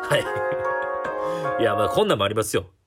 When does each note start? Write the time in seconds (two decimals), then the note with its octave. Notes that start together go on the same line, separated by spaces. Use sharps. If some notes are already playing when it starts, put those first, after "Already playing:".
Already playing: A#3 D#4 F#4 A#4
0.25 G#4 C5
0.64 A#4 C#5
1.04 G#3 D#4 C5 D#5
1.43 C#5 F5